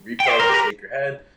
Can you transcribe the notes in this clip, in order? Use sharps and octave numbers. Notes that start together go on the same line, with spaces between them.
G5
C5
A#4
G4
A#4